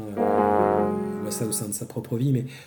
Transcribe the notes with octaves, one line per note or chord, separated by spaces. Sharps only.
G#2 A#3
G#3
F#3
G#3